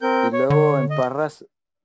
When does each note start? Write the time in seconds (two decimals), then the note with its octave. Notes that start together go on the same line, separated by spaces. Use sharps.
0.01 C4 A#4 G6
0.33 C#5
0.50 D3 C#5
0.90 D#5